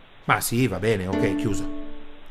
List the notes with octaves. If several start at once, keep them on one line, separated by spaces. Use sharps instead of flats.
A3 D4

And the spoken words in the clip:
Ma sì, va bene, ok, chiuso.